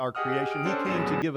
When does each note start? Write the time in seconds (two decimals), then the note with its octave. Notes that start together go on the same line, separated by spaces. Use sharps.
0.15 G4 G#4 D#5 F#5 D#6 F6
0.51 F6 D7
0.65 C#4 D4 A4 C5
0.88 A1 E2 F#3 B3 G#4 E7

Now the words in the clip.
our creation. He came to give